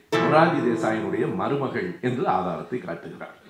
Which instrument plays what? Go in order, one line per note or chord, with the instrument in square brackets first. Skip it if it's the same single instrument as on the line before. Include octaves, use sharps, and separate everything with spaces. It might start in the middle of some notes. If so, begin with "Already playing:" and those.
[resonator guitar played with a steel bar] B2 E3 F3 E4 A4